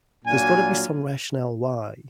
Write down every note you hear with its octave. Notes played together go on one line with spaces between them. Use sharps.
A#2 F#3 A#3 D4 F4 G#5